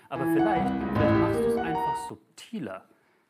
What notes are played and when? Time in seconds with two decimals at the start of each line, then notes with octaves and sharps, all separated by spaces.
0.15 E3
0.39 F#5
0.56 C2
0.81 C#2
0.95 A1
1.14 G4
1.34 A#3
1.57 F#5
1.75 A#5